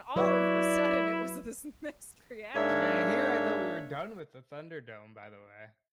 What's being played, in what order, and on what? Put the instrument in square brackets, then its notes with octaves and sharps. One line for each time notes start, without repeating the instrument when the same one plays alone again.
[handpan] F#3 B4 C#5 [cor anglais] E4 [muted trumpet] D5
[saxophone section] G#2 A#3 D4 C#5 E5